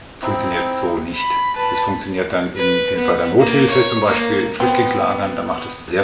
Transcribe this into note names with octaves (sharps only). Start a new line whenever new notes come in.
C4 D#4 E4
B5
B4 A5
B4
B3
A#3
C#5
A#3
B3 C4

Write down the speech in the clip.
funktioniert so nicht. Das funktioniert dann in, bei der Nothilfe zum Beispiel in Flüchtlingslagern, da macht es sehr